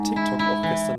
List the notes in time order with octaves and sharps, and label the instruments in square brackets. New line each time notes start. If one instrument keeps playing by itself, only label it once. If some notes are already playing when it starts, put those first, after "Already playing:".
Already playing: [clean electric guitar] G#2
[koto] E4
E4
E3